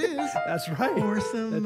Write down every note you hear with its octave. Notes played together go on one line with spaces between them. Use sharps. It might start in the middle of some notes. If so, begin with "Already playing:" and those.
F5 G5
D#5 F5
A#4 C5
A4 B4
A4 B4